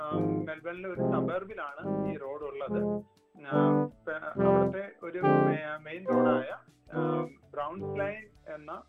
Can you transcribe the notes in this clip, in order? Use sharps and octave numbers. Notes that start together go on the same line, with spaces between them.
G#1 G#2 F3
C2 C3 F3 G#3 C4
G#1 G#2 G3
F2 C3 F3 G#3
D3 G3 B3 D4
F2 C3 G3
D3 F3 G#3 C4 G4
B2 B3 D#4 G4 C5
D#3 B3 F4
G2 D3 G3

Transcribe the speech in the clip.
മെൽബണിലെ ഒരു സബർബിലാണ് ഈ റോഡ് ഉള്ളത്. അവിടുത്തെ ഒരു മെയിൻ റോഡായ ബ്രൗൺസ് ലൈൻ എന്ന